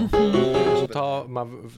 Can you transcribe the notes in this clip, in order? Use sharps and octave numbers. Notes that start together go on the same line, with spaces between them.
C#2 G#4
C3 F#4
F#3 G#4
G#4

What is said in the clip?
Mhm. Tak to, ma,